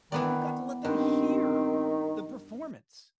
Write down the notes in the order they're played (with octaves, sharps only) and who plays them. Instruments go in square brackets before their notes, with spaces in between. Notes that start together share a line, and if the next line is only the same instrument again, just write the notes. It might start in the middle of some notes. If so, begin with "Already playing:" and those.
[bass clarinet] D#3 [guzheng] E3 B3 D5
[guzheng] G2 [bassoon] D#3 [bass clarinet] C4